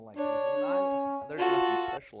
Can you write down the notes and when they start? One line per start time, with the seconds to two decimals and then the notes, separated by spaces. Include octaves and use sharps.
0.17 D4 C#5
0.68 C#4
1.38 F4 F#4 A4